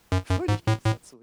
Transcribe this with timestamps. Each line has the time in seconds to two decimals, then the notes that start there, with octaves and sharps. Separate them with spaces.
0.12 F#2
0.30 F#2
0.48 G#2
0.67 A2
0.85 A2